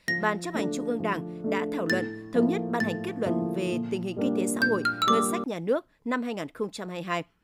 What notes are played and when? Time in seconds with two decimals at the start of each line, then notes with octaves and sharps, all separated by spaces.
0.08 F3 A#6
0.54 A3 D4
1.00 F3
1.44 A3 D4
1.90 A2 A6
2.35 F3 A#3 E4
2.80 A2 A6
3.26 F3 A#3 E4
3.72 A#2
4.17 G3 A#3 D4
4.61 A#2 G6
4.85 F6
5.02 E6
5.07 G3 A#3 D4 D6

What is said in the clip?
Ban chấp hành Trung ương Đảng đã thảo luận, thống nhất ban hành kết luận về tình hình kinh tế xã hội, ngân sách nhà nước năm 2022,